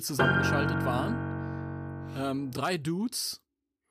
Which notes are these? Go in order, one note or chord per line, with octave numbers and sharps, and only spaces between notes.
F#1 F6 G6